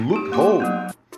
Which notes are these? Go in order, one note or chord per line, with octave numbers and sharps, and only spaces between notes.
D#4 G4
A#3 C6 D6
F#3 A#3 B3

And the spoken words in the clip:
um loophole